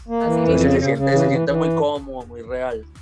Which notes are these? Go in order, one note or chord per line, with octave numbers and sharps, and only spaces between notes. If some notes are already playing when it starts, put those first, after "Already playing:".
A#3
E3
F2
C#3
C#3
C#3
E3
E3
E3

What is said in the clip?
Así Entonces se siente, se siente muy cómodo, muy real.